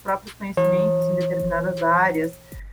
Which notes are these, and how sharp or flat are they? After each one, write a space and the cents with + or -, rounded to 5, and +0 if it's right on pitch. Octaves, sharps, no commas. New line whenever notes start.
E3 +0 C#5 -40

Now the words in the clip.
próprios conhecimentos em determinadas áreas,